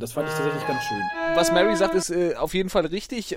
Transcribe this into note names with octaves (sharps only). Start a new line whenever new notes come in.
D#3
G#5
E4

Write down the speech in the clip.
Das fand ich tatsächlich ganz schön. Was Mary sagt, ist äh, auf jeden Fall richtig.